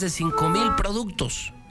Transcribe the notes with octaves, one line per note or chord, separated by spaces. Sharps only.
D6
A4 E6
C#4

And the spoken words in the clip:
de 5 mil productos